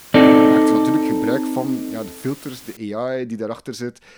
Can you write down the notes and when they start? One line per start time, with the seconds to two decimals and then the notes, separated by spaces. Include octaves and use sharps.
0.14 C4 D#4 A4 D5